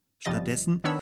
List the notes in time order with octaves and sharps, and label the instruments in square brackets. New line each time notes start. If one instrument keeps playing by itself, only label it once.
[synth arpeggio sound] G1 C3 F3 G3 D#5 A6
D#3 B3 D4 C#5 B5 E6